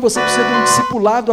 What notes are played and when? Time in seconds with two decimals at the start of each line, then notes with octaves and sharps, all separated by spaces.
0.16 D2 F#4 B4 D5
0.54 C6